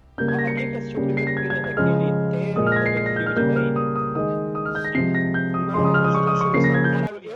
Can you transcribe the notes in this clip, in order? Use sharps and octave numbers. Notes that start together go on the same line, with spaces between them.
C#3 G3 A#3 G6
G#6
A#6
C#7
C7
C#3 G3 A#3
C7
A#6
G#6
G#6
G#6
C#3 F3 G#3 F6
A#2 G#3 D#6
F6
A#6
G#6
C7
C7
A#6
G6
F6
C#3 G3 A#3 G6
F6
D#6
D#6
D#3 G#3 D#6
D#6
F6
G6
A#6
C3 F3 G#3 C7
A#6
G6
D#6
C#3 F3 G#3 C6
D#6
F6
D#6
C#6
D#6
C#6
C#3 F3 A#3 C7
A#6
G#6
G6